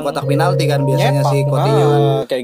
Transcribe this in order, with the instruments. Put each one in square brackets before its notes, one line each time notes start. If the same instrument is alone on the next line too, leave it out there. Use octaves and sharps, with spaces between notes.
[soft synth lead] C#3 [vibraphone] A#4 C5 C#5
[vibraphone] D5 A#5
E4 A4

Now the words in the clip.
kotak penalti kan biasanya nyepak. si Coutinho kan. Ah, kayak